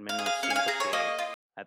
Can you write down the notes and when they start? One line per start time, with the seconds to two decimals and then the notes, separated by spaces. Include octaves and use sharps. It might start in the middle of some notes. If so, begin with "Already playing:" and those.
0.09 F5
0.19 G#4
0.26 F5
0.43 C#4 F5
0.50 G#5
0.56 F5
0.68 G#4 A#5
0.80 C#5
0.93 A#3 D#5
1.19 F4